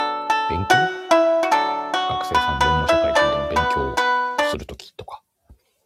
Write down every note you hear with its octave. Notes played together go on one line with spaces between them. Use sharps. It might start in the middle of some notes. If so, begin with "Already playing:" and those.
Already playing: F#3 B3 D4 A4
A4
F#4 F#5
E4 E5
F#4
D3 F#3 D4 A4
F#4
B3 B4
B3 B4
E4 E5
B2 A3 D4 E4 D5
B3 B4
B3 B4
D4 D5